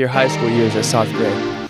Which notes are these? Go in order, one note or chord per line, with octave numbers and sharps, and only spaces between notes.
D#3 G3 A4 A#5 C7 D7
A2 C3 D#3 A#3
A2 D4 F4 G4